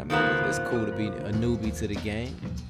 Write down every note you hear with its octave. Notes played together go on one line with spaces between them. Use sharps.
D#3 F3 A#3 B3